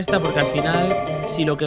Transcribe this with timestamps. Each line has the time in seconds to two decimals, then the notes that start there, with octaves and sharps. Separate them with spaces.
0.08 C3 A#4 D5
0.25 G3 A4 C5
0.41 C4 C5 D#5
0.58 D2 D5 F5
0.74 C3 D5 F5
0.90 G3 D5 F5
1.07 D#3
1.23 A3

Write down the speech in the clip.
esta, porque al final si lo que